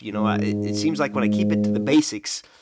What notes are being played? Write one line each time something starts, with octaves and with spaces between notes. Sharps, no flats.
G#2
G#2